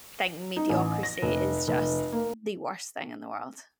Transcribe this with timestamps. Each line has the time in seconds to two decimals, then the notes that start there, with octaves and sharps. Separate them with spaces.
0.56 D#4
0.70 A1
1.03 A#6
1.22 F1
1.68 F1
2.12 A#3